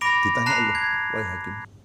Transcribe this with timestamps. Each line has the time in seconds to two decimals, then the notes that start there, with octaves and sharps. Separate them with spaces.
0.01 B5 D6 A#6 D7 F7
0.46 A5 A#5 F#6 C7 F7
0.75 G#6